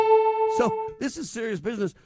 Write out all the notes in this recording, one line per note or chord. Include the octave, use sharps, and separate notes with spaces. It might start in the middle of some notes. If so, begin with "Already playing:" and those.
Already playing: A4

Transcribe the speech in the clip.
So this is serious business.